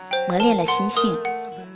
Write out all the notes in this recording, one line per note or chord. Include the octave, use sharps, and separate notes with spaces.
C5 G5
A#4 A5
F#5 C6
A#4 D#6
F#5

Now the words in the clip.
磨练了心性。